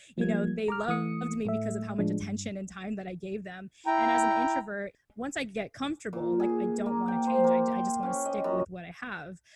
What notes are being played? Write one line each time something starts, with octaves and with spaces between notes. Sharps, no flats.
F3 G3 A#3 G#6
A#5 D6 F6
E3 A3 D#6 C#7
A2 A3 E5
A2 F3 G#3 D4
G2
E4 G5 A#5
A#2
G#4
A#3
G5
C5
A#3
G5
C#4
D#5
F#2